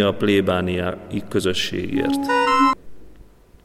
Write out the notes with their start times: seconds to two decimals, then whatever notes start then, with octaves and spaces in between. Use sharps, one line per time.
1.93 C#4
2.29 B4 A#5
2.47 C6 E6
2.59 C#4